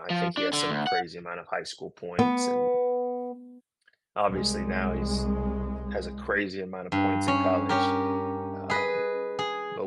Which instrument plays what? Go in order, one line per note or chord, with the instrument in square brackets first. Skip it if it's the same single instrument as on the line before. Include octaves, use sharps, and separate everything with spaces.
[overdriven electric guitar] F3
D4
D3
D2
F#5
[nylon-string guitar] B3
[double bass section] C2 G#3
[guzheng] G2
C#4
C#4 G4 A#4
G#4 B4 D#5
G#4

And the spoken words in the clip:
I think he has some crazy amount of high school points and obviously now he's has a crazy amount of points in college. Um, but